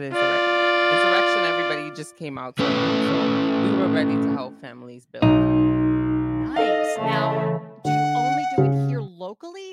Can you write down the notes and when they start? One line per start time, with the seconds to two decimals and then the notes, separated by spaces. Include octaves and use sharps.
0.13 F4 D5
2.59 A3 C#4 B4
5.22 B1 D#4
6.56 A4 D#5 F5
6.97 C#3 E3 A3
7.85 D3 F#5
8.58 C#3